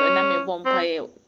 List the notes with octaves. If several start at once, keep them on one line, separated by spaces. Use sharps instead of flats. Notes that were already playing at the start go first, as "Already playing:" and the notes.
Already playing: C#4
C4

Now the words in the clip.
na me mpaeɛ